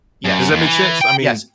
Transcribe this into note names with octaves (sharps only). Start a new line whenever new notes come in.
F#2
D#2
E3
G5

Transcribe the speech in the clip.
Yes. Does that make sense? I mean, yes.